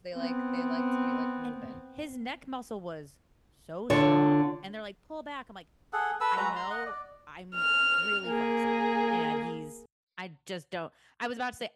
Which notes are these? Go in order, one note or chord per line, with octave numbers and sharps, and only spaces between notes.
B3 C4
D3 F4 A4 C#5
G#4 A4 F#5
A4 B4 E6
G#3 F#4 B4 A#5
A#5 C6
D#5 F#5
D5
F6
A#3 G#4